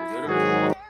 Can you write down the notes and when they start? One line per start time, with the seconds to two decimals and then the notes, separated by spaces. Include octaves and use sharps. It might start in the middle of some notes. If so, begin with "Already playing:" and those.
Already playing: E4
0.27 G#2 D#3 F#3 F#4 G#4